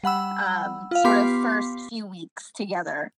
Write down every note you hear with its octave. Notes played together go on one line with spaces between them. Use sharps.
G3 F#5 B5 E6
F4 F5
B3 G4 C6 D6 B6 C7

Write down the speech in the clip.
um, sort of first few weeks together.